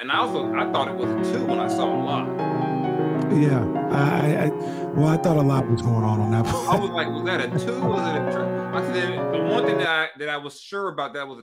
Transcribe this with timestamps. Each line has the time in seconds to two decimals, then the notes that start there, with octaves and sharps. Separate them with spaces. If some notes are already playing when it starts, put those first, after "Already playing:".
0.13 A2 G5
0.28 F#3
0.43 A2
0.58 F#3 F#5
0.73 A2
0.89 F#3
1.03 A2
1.18 F#3
1.33 A2
1.49 F#3 F5
1.60 A2 F#5
1.71 F5
1.78 F#3 G5
1.93 C3
2.09 C3
2.25 F#3
2.39 D#3 G#5
2.54 C3
2.61 G5
2.69 C3
2.84 F#3 F#5
2.99 D#3
3.14 C3
3.30 C3
3.44 F#3
3.60 D#3
3.75 C#3 F5
3.90 F3
3.97 F#5
4.04 C#3
4.20 F3
4.35 C#3
4.51 F3
4.66 C#3
4.81 F3
4.95 C#3
5.10 F3 G5
5.26 C#3
5.41 F3
5.56 A#2
5.71 F3
5.86 A#2
6.00 F3 F#5
6.17 A#2
6.24 G5
6.32 F3
6.46 A#2 G#5
6.61 F3
6.76 A#2
6.91 F3
7.07 A#2
7.22 F3
7.36 B2
7.52 F#3
7.67 B2
7.82 F#3 A5
7.93 B2 G5
8.13 F#3 C5
8.27 B2 C#5
8.42 F#3
8.58 B2
8.73 F#3
8.88 B2
9.03 F#3
9.17 C#3 D5
9.33 E3
9.48 C#3
9.63 E3 C#5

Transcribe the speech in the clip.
And I also I thought it was a two when I saw it live. Yeah, I, I, well, I thought a lot was going on on that. I was like, was that a two? Was it a? Tra-? I said the one thing that I that I was sure about that was a